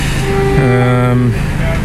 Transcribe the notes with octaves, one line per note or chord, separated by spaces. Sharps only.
G4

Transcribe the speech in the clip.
Ehm,